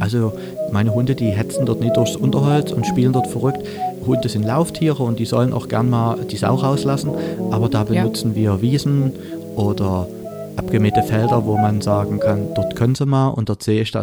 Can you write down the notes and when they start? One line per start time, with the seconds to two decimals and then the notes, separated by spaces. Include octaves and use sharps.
0.24 C3 F#3 C#5
0.56 C3 D#3 F#3 D#5
0.88 C3 D#3 F#3 D#5
1.21 E2 C#3 F#3 D#5
1.54 A2 E3 G#3 C#5
1.86 F#2 E3 G#3 E5
2.18 A2 G#3
2.50 G#2 D#3 F#3 F#5
2.83 G#2 F#3 G#5
3.15 F#2 E3 G#3 F#5
3.47 F#2 C#3 G#3 F#5
3.79 C3 F#3 F#5
4.11 A2 E3 G#3 E5
4.44 E2 D#3 G#3 E5
4.76 G#2 F#3 D#5
5.09 C3 F#3 C5
5.41 E2 C3 F#3 C5
5.74 E2 C#3 E3 G#3 G#4
6.05 G#2 F#3 F#4
6.38 C3 F#3
6.70 E2 C#3 E3 G#3 E4
7.03 F#2 E3 G#3 D#4
7.36 A2 F#3
7.67 A2 G#3 C#4
8.00 A2 E3 G#3 A3
8.32 G#2 F#3 C4
8.64 F#2 E3 G#3 A3
8.96 F#2 E3 G#3 C4
9.28 G#2 E3 G#3 E4
9.61 A2 F#3 F#4
9.93 A2 F#3 D#5
10.25 G#2 D#3 G#3 E5
10.59 G#2 F#3
10.90 G#2 D#3 F#3 F#5
11.23 E2 C#3 G#3 G#5
11.55 F#2 C#3 F#3 F#5
11.87 E2 D#3 G#3 D#5
12.19 G#2 E3 G#3 C#5
12.52 E2 D#3 F#3 E5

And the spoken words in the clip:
Also meine Hunde, die hetzen dort nicht durchs Unterholz und spielen Mhm. dort verrückt. Hunde sind Lauftiere und die sollen auch gern mal die Sau rauslassen, aber da Ja. benutzen wir Wiesen oder abgemähte Felder, wo man sagen kann, dort können sie mal und dort sehe ich, da